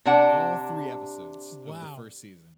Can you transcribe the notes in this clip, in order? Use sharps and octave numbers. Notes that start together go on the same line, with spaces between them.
C3 D4 F#5